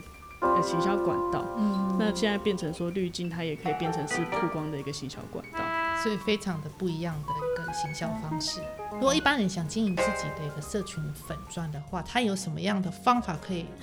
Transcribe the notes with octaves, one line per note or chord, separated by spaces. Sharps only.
G3 C4 F4
E3 F#3 F#5
A4 G5
B3 G4 B4
G3 A#3 D5 A#5
E4
B5
B4
F#6
G#5
C#7
A3
D#4
D#5
G#4
G#3
F3
F#6
G3 G#3 C5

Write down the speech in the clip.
呃行销管道，嗯，那现在变成说滤镜，它也可以变成是曝光的一个行销管道，所以非常的不一样的一个行销方式。如果一般人想经营自己的一个社群粉钻的话，他有什么样的方法可以